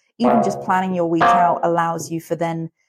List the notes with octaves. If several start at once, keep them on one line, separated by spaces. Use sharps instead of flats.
C#2 B2
F3 F#3 A#3 C4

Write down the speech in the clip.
even just planning your week out allows you for then